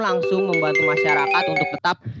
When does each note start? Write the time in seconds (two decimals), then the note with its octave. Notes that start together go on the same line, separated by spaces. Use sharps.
0.09 B4
0.23 G4
0.38 G4
0.53 B4 C#7
0.67 G4
0.75 C7
0.82 B4
0.97 G4 C7
1.09 C#7
1.12 G5
1.19 D7
1.27 G5 D#7
1.41 C#5 D7
1.56 F#5 C#7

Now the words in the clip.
langsung membantu masyarakat untuk tetap